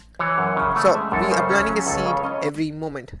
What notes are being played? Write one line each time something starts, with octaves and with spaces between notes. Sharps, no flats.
E3 C#5
F#2
C#3
A3
G#3 E5
F#2 A4
C#3 C5
C#4 A4
F#3 G#4
C#2 A4
C#3 C#5
C#4 D#5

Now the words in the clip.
So, we are planting a seed every moment.